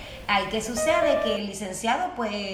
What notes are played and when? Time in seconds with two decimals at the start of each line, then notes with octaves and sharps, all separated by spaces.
0.77 D#5
0.89 E5
1.02 D5
1.16 D5